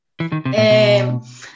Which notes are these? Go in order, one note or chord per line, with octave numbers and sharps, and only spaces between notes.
E3
D#3
C3
A#2
B2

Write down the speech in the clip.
É,